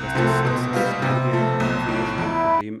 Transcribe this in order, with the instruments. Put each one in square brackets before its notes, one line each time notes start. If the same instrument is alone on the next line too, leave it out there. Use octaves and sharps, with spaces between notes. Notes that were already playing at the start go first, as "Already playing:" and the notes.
Already playing: [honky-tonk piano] C2
[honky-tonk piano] C3 F3 A3 [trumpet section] C4
[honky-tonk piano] B2 [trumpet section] C4
[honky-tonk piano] G3 B3 F4
[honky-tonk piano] C3 [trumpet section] C4
[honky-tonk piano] F3 A3
B1
A2 F3
[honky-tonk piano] E2 [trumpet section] E4